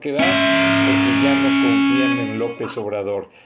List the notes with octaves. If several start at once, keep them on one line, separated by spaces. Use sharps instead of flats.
C#4 E5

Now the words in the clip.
que da porque ya no confían en López Obrador.